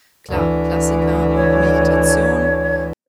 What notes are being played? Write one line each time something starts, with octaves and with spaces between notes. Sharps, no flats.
D2 E3
C#5